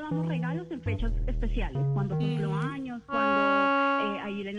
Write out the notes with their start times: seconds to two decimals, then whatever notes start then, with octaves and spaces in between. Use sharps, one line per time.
0.11 E3
0.86 G2
0.99 D#1
1.75 C#3
2.12 D#3
3.11 C#4